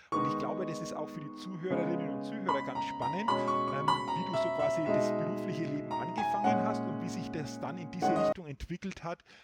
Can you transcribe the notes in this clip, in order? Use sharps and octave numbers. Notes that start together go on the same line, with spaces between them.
D#3 G#3 B3 D#4 C#6
C#3 G#3 B3
B5
A#5
A#5
B2 G#3 C#4 B5
C#6
C#6
B5
A#5
E5
E5
B2 G#3 D#4 E5
A#5
G#5
A#2 G#3 C#4 F#5
D#3 G#3 C#4 F#5
D#5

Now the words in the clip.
Und ich glaube, das ist auch für die Zuhörerinnen und Zuhörer ganz spannend, ähm, wie du so quasi das berufliche Leben angefangen hast und wie sich das dann in diese Richtung entwickelt hat,